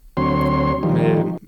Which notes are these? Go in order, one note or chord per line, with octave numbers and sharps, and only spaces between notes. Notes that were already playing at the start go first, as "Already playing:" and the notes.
D2 F#3 C4 C#5 C6
D#3 F3 G3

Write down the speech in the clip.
Mais,